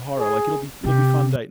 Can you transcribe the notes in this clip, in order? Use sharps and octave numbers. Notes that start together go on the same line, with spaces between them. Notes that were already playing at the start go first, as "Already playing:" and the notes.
G#4
C3 G4